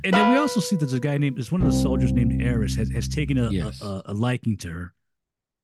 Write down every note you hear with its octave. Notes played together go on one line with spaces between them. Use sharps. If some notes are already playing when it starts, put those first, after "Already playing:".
B4 F5 B5
C2 F3 C4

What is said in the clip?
and then we also see that there's a guy named, there's one of the soldiers named Eris has has taken a Yes. a, a, a liking to her.